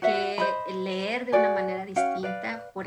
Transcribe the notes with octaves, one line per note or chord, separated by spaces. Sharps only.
F#4 B4 E5 F#5
C5 D#5 B5
F#4 G#4 D5 G#5
C#4 F#4 F5 G5
B4 D5 F5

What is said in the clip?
que leer de una manera distinta por